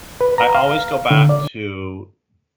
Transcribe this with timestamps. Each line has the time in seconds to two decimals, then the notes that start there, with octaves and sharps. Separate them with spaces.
0.21 B4
0.38 A#5
0.55 F5
1.11 D3
1.29 D5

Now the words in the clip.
I always go back to